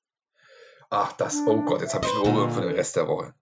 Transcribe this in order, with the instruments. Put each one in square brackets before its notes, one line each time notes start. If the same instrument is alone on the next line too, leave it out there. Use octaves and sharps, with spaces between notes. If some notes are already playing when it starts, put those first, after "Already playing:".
[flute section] D4
E5
[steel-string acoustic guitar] B4 C5 D#5 [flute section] C6
[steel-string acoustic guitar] A#2 D3 [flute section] D#5
[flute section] C#4 A4 B4